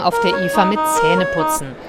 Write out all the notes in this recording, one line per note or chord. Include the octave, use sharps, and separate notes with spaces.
A#4
C#5
D#4
D#4
A#4
C#5
D#4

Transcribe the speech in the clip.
auf der IFA mit Zähneputzen.